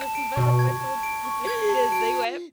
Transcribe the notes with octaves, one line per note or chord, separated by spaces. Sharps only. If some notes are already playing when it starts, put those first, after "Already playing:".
Already playing: A5
D7
B2 C#6
G#6
A5
D7
C#6
G#6
A5
D7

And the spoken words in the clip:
assim embaixo da coberta falando, putz, esse desenho é.